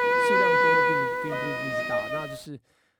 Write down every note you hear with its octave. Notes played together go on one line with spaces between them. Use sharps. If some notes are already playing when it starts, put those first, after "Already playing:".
Already playing: B4
D#5